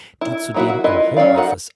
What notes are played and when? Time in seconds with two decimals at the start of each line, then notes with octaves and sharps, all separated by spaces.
0.21 E4
0.54 F#3 A#3 D4 E4 F#4
0.69 F#4
0.84 E4 F4 B4 D#5
1.17 F#3 C#4 B4 D5 F5
1.35 D#4 F#4 B4 F#5